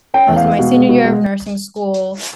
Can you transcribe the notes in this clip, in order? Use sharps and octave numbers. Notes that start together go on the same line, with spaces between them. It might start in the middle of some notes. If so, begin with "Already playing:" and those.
C#4 G5
E2
F5
G#3
B2
G#3
B2
G#3